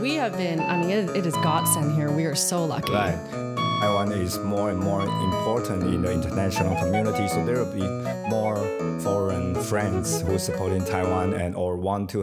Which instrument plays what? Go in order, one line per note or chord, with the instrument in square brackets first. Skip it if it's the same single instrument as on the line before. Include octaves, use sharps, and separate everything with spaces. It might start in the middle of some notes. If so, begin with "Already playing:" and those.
Already playing: [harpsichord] C#3
F#4
F#3
[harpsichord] C#2 [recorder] A5
[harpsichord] A3
C#3
[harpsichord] A1 [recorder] B5
[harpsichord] A1
A2
F#3
F#3
C#4
[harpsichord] C#2 [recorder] C#6
[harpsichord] A3
B2
[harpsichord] A1 [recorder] C#6
[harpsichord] G#3
A2
G#2
G#2
E3
[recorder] C#6
[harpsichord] A1 [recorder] B5
[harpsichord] G#3
G#2
B1
C#4
A2
[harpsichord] E3 [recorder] A5
[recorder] F#5
G#5
[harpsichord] C#5
[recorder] F#5
[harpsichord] B3
[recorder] F#5
[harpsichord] E2
C#4
B2
[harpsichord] F#3 [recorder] E5
[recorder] G#5
[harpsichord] B4
[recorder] F#5
[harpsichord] C#4
[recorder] A4
[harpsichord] E2
D#4
B2
[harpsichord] A2 [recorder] G#4
[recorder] G#4
[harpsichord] A2
[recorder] F#4
[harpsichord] E3
[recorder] G#4
B4
[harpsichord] F#3 [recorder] A4
[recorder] B4
[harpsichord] F#3
[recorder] G#4
[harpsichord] C#4
[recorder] A4
[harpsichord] G#2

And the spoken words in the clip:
We have been, I mean, it, it is godsend here. We are so lucky. Right. Taiwan is more and more important in the international community. So there will be more foreign friends who support in Taiwan and or want to